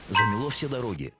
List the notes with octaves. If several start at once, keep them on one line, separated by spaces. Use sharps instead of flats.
A#5 C6 G6 B6